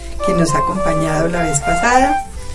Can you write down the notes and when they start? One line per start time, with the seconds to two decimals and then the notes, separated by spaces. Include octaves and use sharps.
0.20 D5
0.49 C5
0.77 D5
1.34 F5
1.63 F5
1.92 G5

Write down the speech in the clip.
que nos ha acompañado la vez pasada.